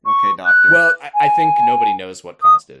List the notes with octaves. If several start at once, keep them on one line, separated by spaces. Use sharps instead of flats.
C#6
F#6
G#5
D#6